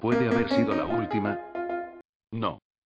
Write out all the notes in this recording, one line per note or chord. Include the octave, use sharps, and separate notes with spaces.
A#3
A#3
C#4
D#4
F4
G#4
F4
F4
F4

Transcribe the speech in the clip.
puede haber sido la última? No.